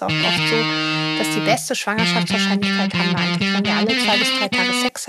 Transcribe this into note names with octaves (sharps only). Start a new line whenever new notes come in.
D#3
F3
D#3
F3
G3
G3
F3
F3
G3
G#3
C4
B3
G#3
B3
C4
B3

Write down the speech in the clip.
auch oft so, dass die beste Schwangerschaftswahrscheinlichkeit haben wir eigentlich, wenn wir alle zwei bis drei Tage Sex